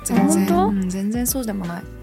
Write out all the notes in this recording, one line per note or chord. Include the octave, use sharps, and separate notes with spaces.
G2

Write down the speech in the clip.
全然。あ本当？うん、全然そうでもない。